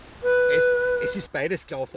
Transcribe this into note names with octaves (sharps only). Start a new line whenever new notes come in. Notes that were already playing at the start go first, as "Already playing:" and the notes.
B4